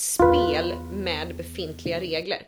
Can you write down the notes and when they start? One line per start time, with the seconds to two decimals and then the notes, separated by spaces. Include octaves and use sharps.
0.19 E2 F4 B4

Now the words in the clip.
spel med befintliga regler.